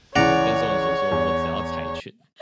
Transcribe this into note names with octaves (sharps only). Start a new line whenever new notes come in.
C#2 E3 C#5 D5 F#5 A#5
E2